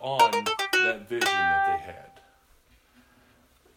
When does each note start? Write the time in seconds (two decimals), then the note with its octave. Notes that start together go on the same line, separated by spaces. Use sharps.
0.19 A#4
0.33 A#4
0.46 A4
0.59 G4
0.73 F#4
1.21 F#4
1.26 G4